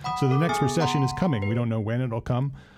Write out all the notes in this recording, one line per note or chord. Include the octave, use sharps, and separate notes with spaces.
F#5 B5 D#6
A4 D6
B3 G#4 G#5 D#6
F#5 A#5 C6
B4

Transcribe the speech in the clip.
So the next recession is coming. We don't know when it'll come.